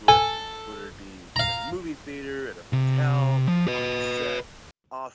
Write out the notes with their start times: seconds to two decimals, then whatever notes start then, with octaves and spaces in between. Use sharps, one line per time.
0.08 A4 G#5
1.36 F5 A#5
2.73 C3
3.48 F3
3.68 B4 D#5